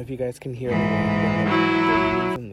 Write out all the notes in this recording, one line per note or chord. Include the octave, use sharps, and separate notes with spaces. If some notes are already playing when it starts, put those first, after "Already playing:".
G#2 E3
F#3 E4